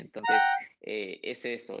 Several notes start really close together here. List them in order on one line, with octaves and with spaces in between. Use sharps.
A#5 F#5 G5